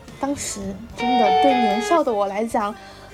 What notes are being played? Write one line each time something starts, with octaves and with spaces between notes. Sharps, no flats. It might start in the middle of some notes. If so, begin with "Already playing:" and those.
A#4 F#5
A4
G#4